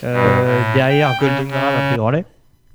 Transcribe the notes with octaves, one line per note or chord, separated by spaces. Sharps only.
G2
A2
G5
C#3
C#3